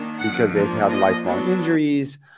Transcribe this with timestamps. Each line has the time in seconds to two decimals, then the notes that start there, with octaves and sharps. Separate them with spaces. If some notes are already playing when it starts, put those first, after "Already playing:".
Already playing: D#3 A#3 D4
0.19 F#5
0.54 F3 A#3 D4
0.89 D#5
1.25 F#3 B3 D4